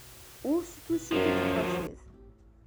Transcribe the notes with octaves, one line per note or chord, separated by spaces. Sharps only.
F#2 F3 F#3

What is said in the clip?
ou surtout sur toute autre chose.